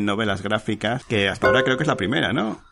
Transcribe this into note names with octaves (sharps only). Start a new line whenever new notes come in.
G4 C5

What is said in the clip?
novelas gráficas que hasta ahora creo que es la primera, ¿no?